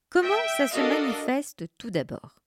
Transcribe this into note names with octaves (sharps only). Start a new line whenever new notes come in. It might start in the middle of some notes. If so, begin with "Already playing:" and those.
E5 G5
D4 F#4 A4 A#4 D#5 F5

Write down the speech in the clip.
Comment ça se manifeste tout d'abord?